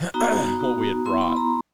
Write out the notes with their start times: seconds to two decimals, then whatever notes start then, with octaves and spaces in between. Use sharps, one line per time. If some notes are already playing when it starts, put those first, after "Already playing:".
0.14 B3 D#4 F#4 A#5
0.59 B3 D#4 F#4
1.06 B3 E4 C6
1.21 B5
1.36 A#5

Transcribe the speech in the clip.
what we had brought